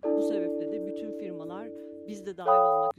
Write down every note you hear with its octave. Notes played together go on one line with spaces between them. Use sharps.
D4 E4 A4 D5
A4 C#5 F5 G5 B5 D#6